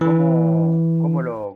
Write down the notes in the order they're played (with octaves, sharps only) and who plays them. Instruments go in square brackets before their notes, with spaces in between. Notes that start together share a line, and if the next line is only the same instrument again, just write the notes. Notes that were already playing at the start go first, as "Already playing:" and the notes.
[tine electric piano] E3